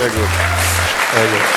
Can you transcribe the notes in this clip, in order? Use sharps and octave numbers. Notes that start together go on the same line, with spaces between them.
F2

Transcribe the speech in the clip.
Sehr gut. Sehr gut.